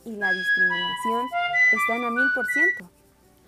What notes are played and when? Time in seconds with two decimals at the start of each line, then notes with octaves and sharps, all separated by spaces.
0.22 G#6
0.70 B5
1.00 B5
1.31 F5
1.53 B6
1.76 D6
2.17 F#6
2.49 B6